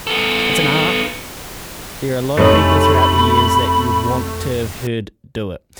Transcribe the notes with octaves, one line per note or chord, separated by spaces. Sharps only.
B3 A4
F2 C3 A3 C#4 D#4 B5